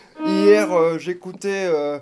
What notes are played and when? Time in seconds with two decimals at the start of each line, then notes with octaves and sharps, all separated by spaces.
0.17 D#4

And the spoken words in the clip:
hier j'écoutais